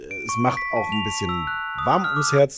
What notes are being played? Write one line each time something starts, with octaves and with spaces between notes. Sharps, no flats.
D7
C#6
B6
A5
F7
E6
F#6
D#6
F6
D6